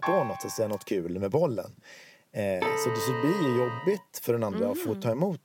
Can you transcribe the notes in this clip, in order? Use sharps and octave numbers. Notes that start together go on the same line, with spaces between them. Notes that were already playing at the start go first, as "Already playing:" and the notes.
D#5 G5 A5 C6 C#6 G#6
C#3 A4 C5 D#5 A#5 B5